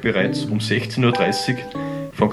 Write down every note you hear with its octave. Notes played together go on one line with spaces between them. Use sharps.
C3 D#3 D4
A2
B4 G5
D#3 C#4 C#5